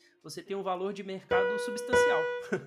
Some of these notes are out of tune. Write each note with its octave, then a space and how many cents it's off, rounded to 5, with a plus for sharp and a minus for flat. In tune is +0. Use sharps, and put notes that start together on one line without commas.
B4 -25
B4 -20